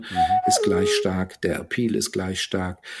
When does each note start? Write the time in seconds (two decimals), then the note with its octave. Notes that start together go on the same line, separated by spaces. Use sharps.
0.15 F#5
0.28 F#5
0.42 F#5
0.56 A#4
0.60 G#4